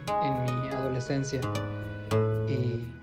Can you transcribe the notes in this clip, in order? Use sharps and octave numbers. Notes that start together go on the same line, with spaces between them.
G#3
D#5
G#4
G#2
D5
A2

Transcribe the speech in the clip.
en mi adolescencia. Y,